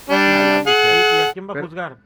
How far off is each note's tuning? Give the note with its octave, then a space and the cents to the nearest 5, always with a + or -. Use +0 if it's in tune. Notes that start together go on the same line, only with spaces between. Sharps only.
G3 +0 D4 +0
G#4 +45 F#5 +0